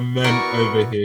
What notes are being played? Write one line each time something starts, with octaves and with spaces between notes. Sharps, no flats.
B3 E4 F#4 A#4 D5 C#6